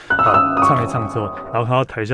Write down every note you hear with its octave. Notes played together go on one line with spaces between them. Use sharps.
F#6
E6
D#6
E6
D#6
C#6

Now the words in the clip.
啊，唱一唱之后，然后看到台下。